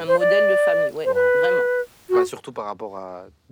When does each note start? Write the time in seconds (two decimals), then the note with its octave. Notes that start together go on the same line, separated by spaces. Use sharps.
0.08 C5
0.20 D5
1.05 C5
1.14 B4
2.10 F#4